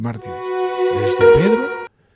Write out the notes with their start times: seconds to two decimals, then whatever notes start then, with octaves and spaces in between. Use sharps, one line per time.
0.19 F#4 B4
1.21 A#4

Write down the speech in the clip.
mártires, desde Pedro,